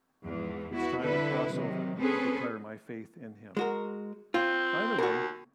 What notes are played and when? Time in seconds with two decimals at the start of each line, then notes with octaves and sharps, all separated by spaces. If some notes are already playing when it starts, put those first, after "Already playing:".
0.24 E2 G#2 E3 F3
0.73 B3 E4 F#4
1.03 D3 E4 A4 B4
1.52 C3 D#3 F#3
1.98 C4 C#4 G#4 A4 B4
3.57 G#3 F#4 A#4
4.34 C4 F4
4.98 D#2 F#4 A#4